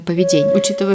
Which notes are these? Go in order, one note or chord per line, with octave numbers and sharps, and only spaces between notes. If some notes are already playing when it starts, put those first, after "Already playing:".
C#5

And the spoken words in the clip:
поведения. Учитывая,